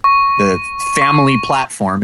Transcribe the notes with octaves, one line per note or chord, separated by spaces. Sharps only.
C#6
C#6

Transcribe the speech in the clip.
the family platform.